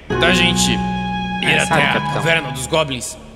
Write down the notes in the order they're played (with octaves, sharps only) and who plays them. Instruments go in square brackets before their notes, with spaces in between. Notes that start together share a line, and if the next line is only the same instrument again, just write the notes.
[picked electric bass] B1 B2 [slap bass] F#3 [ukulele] F4 F#4 G#4 [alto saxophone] G#5
[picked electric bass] D3 G#3 D4 [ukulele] B5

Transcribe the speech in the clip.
da gente ir É, até sabe, a capitão. caverna dos goblins.